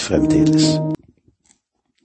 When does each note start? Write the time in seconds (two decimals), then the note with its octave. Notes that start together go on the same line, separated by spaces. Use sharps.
0.17 D#3
0.41 D#3
0.63 D#4